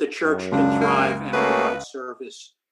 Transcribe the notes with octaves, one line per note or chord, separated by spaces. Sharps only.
F#2
C#2 D4
A#3
C#3 A3 A#3 C#4 F#4 G#4 B4